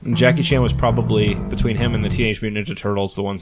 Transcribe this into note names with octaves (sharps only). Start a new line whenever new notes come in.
E3 F3
C2 E3
D#1 A#1 A2 F3
G1
F#1 A2 F3